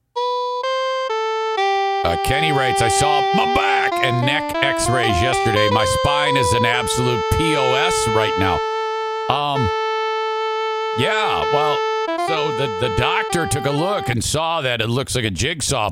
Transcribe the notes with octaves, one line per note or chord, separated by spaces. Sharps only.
B4
C5
A4
G4
G4
F4
D4
E4
F4
G4
F4
G4
C5
B4
C5
B4
A4
A4
A4
E4
F4
G4
A4
A4
G4
A4
G4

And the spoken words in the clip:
Uh, Kenny writes, I saw my back and neck x rays yesterday. My spine is an absolute POS right now. Um, yeah, well, so the, the doctor took a look and saw that it looks like a jigsaw